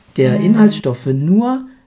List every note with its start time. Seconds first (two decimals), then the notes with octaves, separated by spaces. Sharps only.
0.21 D#3 G#3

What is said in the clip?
der Inhaltsstoffe nur